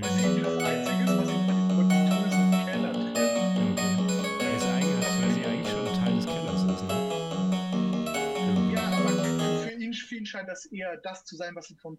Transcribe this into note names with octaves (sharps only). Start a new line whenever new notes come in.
F#3 B4
B4
E2
E2
F#5
B2 E5
F#3 E5
E2 E5
F#3
F#2
F#2
D#3 F#5
F#3 E5
F#2 F#5
F#3 E5
A#1
A#1
A#2 D#5
F#3
A#1
F#3 D#5
C#2
B4
C#2 C#5
B2 C#5
F#3 B4
C#2 B4
F#3 D#5
A#1
A#1
G#2
F#3
A#1
E3
F#2
F#2
C#3 E5
E3
F#2
F#3
D#2
D#2
E5
C#3 F#5
F#3
D#2
F#3 E5
C#5
E2
B4
E2
A#4
D#3 G#4